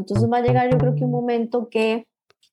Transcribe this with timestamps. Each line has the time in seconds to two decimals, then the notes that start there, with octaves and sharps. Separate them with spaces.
0.15 A#2
0.48 C3
0.71 D#3
0.80 D3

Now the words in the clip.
Entonces va a llegar yo creo que un momento que